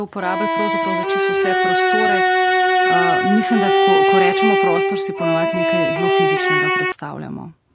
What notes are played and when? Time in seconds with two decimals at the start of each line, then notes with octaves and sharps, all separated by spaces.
0.24 E4
1.06 G4
1.48 F#4
3.53 G4
4.34 G4
5.17 E4
5.57 E4
5.99 G4
6.39 F#4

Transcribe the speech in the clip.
uporabljali pravzaprav za čisto vse prostore. Uh, mislim, da ko, ko rečemo prostor, si ponovadi nekaj zelo fizičnega predstavljamo